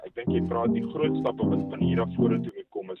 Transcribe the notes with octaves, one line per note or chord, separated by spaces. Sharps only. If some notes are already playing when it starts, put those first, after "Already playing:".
F2 F3 D#4 G4
A#2 G3 A#3
D#3 C4 G4
G2 D#3 C4
F2 C3 F3
C3 F3 A#3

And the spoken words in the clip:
Ek dink jy praat die groot stappe wat van hier af vorentoe moet kom is